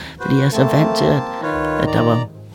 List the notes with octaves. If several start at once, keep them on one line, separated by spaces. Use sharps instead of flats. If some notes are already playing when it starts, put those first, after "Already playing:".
F#4 B4 C5
A3 A#3 C4 A5
D#3 F4 B4 C#5
D5 A#5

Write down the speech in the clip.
fordi jeg er så vant til, at, at der var